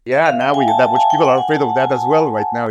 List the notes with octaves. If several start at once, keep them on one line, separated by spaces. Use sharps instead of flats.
E5
F5
G5
G#5
A5
A5
G#5
G5
F#5
G#5
A5
G#5
A5